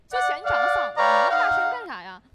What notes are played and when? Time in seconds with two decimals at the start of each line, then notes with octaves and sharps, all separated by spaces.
0.12 D5 F#5
0.45 D5 F5 F#5
0.97 B4 C#5 D5 F5 G5 A#5
1.30 D#4 F5 F#5